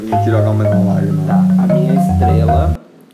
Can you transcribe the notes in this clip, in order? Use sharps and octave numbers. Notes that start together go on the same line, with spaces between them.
G#2 F5
G#2
D#5
G#2
D#5
F#3
D#3
D#3
F#3
F#3
D#3 D#5
F#3
F5
F2
F#5
D#3
D#2 F5